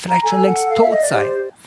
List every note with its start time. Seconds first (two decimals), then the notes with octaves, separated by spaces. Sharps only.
0.09 A#5
0.23 A4 G#5
0.47 F#5
0.69 F5
0.81 E5
0.91 D#5
1.02 D5
1.13 G4 C5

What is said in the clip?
vielleicht schon längst tot sein.